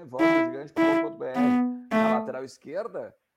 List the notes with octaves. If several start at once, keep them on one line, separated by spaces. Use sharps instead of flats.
E4
E4
B3
A3